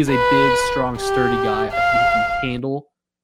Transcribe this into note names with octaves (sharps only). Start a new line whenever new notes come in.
B4
G4
F5